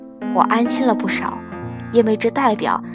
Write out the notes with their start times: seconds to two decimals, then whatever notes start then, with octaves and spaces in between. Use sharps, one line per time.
0.21 G#3 B3
0.65 D#4
1.08 F2
1.52 F2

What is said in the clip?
我安心了不少，因为这代表